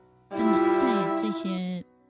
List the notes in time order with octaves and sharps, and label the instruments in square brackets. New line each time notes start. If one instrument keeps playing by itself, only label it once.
[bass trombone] G3 [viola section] E4 F4 E5